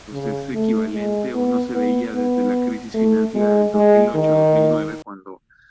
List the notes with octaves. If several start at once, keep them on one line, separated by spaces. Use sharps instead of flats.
C#3
A3
G#3
B3
B3
B3
A3
G#3
G#3
D#3